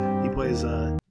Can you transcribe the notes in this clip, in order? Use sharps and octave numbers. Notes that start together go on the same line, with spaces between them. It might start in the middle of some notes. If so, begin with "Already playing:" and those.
Already playing: G2 G3 C4 G4
D#2 D#3 A#3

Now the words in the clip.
He plays uh,